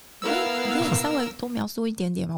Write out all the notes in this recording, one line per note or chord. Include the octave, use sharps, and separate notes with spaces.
B3 E4 A#4 F5 E6